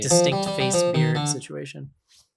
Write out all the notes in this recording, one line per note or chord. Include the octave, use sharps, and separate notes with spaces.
F3
G3
G3
G3
F3
D#3
D3